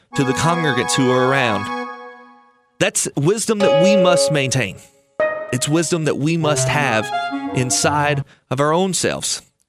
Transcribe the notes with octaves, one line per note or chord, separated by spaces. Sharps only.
B3 G#5 C#6
C#4 G#4
D#5
C3
C3
B3
G#4
G#5
F5
C#4
G2
F5
G2
C#3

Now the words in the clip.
to the congregants who were around. That's wisdom that we must maintain. It's wisdom that we must have inside of our own selves.